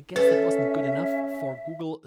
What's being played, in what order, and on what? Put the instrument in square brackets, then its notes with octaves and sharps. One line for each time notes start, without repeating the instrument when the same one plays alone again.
[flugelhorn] C#4 [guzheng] A4 [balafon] B4 [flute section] E5